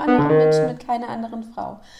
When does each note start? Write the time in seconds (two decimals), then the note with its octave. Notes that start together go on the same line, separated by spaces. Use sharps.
0.07 B3
0.18 D3
0.29 D#3